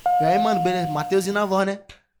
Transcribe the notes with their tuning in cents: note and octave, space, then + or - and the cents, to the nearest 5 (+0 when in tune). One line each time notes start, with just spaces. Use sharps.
F5 +40